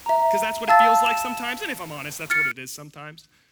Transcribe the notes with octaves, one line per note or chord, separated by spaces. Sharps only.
E5 A#5
F5 A5 E6 A6
E7
F6 A6 C#7